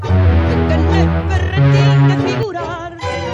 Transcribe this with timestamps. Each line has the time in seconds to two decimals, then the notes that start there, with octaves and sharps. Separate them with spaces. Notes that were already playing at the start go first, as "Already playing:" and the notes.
0.09 F#2
0.25 E2
1.57 C#3
2.24 B2